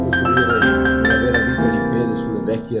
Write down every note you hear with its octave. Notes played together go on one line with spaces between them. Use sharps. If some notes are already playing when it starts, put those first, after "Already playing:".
Already playing: F2 C3 F3 C4 E4
G6
E6
G6
F6
D2 C3 G3 C4 G6
G6
A6
G6
A6
C3 E3 A#3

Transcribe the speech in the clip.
costruire una vera vita di fede sulle vecchie